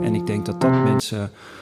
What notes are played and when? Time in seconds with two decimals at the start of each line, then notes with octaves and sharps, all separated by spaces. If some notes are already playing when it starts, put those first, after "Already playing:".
Already playing: F3
0.61 C3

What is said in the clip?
En ik denk dat dat mensen